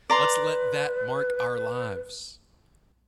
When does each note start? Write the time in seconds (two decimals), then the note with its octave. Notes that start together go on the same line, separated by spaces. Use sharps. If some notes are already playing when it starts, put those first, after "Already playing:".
0.10 B4 D5 A#5 C6